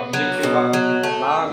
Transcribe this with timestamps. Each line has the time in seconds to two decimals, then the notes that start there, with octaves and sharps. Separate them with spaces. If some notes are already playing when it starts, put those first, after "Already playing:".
Already playing: B3
0.13 F#3
0.43 B2
0.73 F#3
1.03 A3